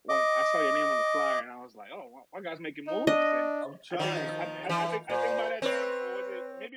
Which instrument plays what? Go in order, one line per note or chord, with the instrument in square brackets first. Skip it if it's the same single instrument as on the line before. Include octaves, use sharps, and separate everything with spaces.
[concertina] D#5 D6
[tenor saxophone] D#4
[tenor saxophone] D4 [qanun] D#5
[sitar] D#3 F3
E3
[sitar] A#2 [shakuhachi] C5
[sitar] C4 C#5 [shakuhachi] B4